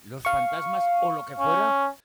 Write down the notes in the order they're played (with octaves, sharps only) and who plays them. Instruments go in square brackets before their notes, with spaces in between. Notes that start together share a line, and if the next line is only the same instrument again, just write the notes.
[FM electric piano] F5 C#6
[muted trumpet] C#4